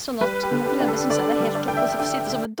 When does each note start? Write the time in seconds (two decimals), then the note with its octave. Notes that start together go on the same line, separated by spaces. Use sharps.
0.21 G3 B4
0.43 G4
0.51 D3
0.66 G4
0.80 D4
0.88 A4
1.10 D3 D5
1.40 G3
1.55 D5
1.68 D3 G5
1.77 E5
2.00 D4 G5
2.29 D3 E5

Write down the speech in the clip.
sånn at nå for eksempel syns jeg det er helt topp å sitte sammen med